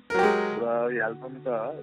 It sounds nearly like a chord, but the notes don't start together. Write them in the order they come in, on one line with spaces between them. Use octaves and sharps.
A#4 F#3 G4 G#3